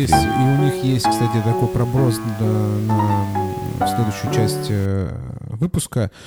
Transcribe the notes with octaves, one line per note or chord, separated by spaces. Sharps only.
A2 G5
F#3
A2 G#5
F#3
A2
F#3
A2 A5
A#5
A5
F#3 G#5
G2 F#5
D3 F#3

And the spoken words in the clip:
есть, и у них есть, кстати, такой проброс на, на в следующую часть выпуска,